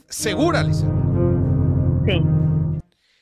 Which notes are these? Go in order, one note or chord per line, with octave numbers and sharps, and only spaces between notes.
G1 F2 C3 D#3
D#3
F3
D#3
D#3